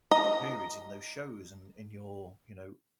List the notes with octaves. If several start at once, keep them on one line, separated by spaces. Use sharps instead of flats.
D#5 A#5